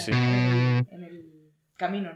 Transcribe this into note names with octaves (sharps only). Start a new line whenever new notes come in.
B2